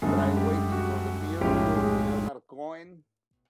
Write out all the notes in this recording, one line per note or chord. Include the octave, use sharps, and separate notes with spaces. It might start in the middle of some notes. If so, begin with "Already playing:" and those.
F#2 D3 G3 G#3 G#4
G4
F#4
B1 A2 F3 G#3 C#4 G4
G#3 G#4